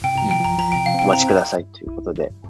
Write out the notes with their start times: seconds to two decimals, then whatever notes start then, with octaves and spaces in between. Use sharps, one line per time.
0.04 C3 G5
0.18 F3 A#5
0.31 G5
0.40 F3 A#5
0.59 F3 A#5
0.72 C3 G5
0.86 F5
0.94 C4 G5
1.13 C4 A#5